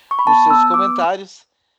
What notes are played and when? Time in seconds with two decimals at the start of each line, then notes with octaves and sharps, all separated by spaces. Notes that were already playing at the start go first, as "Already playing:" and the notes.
0.11 C#6
0.19 B5
0.27 B3 A5
0.50 B3 E6
0.74 B3 D6